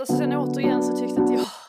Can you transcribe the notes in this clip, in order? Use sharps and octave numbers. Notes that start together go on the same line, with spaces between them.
D3 F#3 B3
F#3 B3 D4
F#3 B3 D4